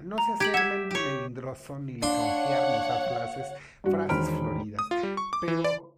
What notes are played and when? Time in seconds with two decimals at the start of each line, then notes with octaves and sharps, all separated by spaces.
0.18 A#5
0.40 G4 G#6 D7 F#7
0.54 E5 F#5 G#6
0.91 G4 C#5
2.03 D4 C#5 F5 F#5 C6
3.84 G2 F#4
4.09 E1 D#3 C5 B5 F6 D7
4.79 D#6
4.91 F4
5.03 G3
5.17 C#6
5.33 D6
5.48 E3
5.64 D5